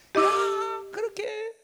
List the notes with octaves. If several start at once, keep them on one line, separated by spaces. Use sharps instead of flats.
G4 D#5 D6 E6